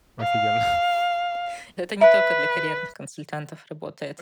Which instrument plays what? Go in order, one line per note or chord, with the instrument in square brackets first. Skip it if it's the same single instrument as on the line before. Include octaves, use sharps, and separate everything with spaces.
[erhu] F5
[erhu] B4 [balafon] E5